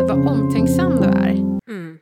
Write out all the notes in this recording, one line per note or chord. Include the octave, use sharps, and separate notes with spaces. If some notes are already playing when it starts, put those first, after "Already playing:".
Already playing: F2 C5
C#3
F2
G3